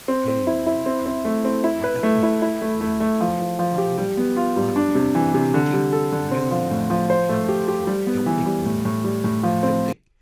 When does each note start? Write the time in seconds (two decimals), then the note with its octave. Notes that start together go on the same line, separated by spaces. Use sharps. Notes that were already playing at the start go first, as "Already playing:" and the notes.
0.08 C4
0.28 C4
0.47 E4
0.66 E4
0.86 C4
1.06 C4
1.25 A3
1.45 C4
1.64 E4
1.84 B4
2.03 A3
2.23 E4
2.42 E4
2.62 A3
2.81 A3
3.00 A3
3.21 F3
3.39 F3
3.59 F3
3.78 G4
3.98 G3
4.17 B3
4.37 F4
4.56 G3
4.76 D4
4.95 C3
5.15 E3
5.34 C3
5.54 D3
5.73 G3
5.93 A4
6.12 D3
6.31 C4
6.51 F3
6.71 A2
6.90 F3
7.10 C5
7.29 A3
7.49 G4
7.68 G4
7.87 G3
8.07 B3
8.26 E3
8.46 G3
8.65 A2
8.85 A2
9.04 G3
9.24 A2
9.43 F3
9.63 C4